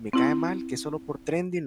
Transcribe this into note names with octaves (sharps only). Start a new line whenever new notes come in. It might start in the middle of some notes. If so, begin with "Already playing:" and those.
C4 E4